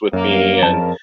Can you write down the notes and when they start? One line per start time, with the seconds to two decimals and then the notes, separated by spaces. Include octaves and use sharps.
0.13 F#2 A#3
0.62 F2 C#3 A#4 A5